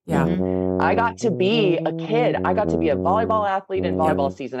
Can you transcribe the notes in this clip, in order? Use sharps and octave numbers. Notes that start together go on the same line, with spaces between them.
E2
F#2
B2
D#3
E3
D#3
F#2
E2
F#2
F#2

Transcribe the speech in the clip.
Yeah. Mhm. I got to be a kid. I got to be a volleyball athlete in volleyball season.